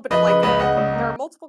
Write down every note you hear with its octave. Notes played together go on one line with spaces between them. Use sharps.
F3 B4 D#5
C#3 B4 D#5
C#2 B4 D#5
C#3 D#5 F#5
C#2
A#3